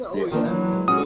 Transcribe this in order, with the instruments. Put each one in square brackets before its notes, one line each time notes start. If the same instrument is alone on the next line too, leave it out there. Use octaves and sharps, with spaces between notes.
[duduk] D#3 [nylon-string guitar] F3 A#3 D4
[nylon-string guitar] E3 [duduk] F#3
[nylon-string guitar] G#3
[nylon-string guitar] G#3 F#4 [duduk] C#4 [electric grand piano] D#6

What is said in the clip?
oh Yeah. yeah. But